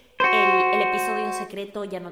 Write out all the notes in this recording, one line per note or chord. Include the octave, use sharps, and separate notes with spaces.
F#4 C5